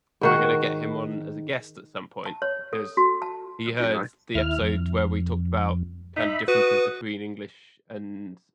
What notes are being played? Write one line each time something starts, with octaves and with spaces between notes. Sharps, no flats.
G#2 D#3 F#4
A5
C#5
A4
F#4
A5
D#2 E4 F6
F2
D#4 E5 B5
F#4 B4 D#6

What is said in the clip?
we're going to get him on as a guest at some point because he That'd heard nice. the episode where we talked about kind of differences between English and